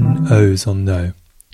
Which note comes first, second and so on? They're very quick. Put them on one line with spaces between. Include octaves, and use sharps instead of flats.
E3 D#3 C4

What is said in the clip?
O's on no.